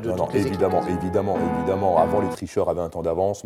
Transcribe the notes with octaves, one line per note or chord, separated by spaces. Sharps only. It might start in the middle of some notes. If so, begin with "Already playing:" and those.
Already playing: A4
E2 B2 F#3
A4
G#4
F#4
F#1 F#2 D#3 G#4
A4
C#2 B2 G#3 B3
E2 B2 G#3 B3